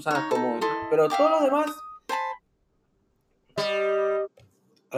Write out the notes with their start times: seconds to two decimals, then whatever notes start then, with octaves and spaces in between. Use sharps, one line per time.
0.11 D#4 C#5
0.31 D#4 A4
0.61 E4 A4 D#5 C6
1.10 E5 F5 G5 D6
1.67 D#6
2.09 C5 G#5 A5 B5
3.58 G3 D#5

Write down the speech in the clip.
sea, como... Sí. Pero todo lo demás... A